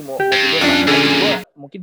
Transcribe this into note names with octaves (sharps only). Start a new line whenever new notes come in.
G4
G2
F2 C#4 D4 F#6
F2 A#2 D3 G#4